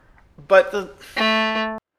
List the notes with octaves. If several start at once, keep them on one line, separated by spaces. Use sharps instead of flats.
A3